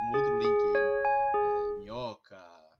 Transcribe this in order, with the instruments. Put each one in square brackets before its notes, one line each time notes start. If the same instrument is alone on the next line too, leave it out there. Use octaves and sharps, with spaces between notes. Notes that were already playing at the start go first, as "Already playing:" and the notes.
Already playing: [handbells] G#5
G#4
G#4
C#5
G#5
G#4